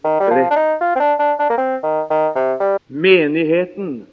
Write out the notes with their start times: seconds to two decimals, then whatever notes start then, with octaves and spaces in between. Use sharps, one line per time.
0.05 D#3
0.20 G3
0.31 F3
0.51 D4
0.56 D#4
0.81 F4
0.96 C4
1.00 D4
1.20 D4
1.39 D4
1.50 A#3
1.58 C4
1.83 D#3
2.10 D#3
2.36 C3
2.60 G3